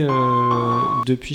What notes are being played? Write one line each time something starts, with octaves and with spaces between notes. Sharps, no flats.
C6
C#6
C#6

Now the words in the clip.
euh, depuis,